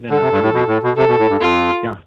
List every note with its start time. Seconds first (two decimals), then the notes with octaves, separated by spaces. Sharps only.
0.10 D3 A4
0.21 C3
0.32 G2
0.42 A2
0.54 B2
0.68 A2
0.83 B2
0.97 C3 A4
1.08 B2
1.19 A2
1.29 G2
1.40 F2 F4